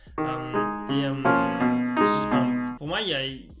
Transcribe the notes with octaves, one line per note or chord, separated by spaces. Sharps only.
D#3
G#3 D#4 G#4
C#3
F3 A#3 C#4 F4
B2
G#3 D#4
B2